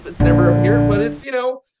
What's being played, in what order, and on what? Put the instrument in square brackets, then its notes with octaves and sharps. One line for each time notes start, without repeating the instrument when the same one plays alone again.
[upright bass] A#1 [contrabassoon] D3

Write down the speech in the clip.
It's never appeared, but it's, you know, a